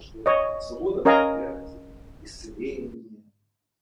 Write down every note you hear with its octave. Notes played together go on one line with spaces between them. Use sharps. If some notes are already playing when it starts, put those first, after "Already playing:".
C#5 D#5
C#4 A#4 D#5 F5 G#5 A#5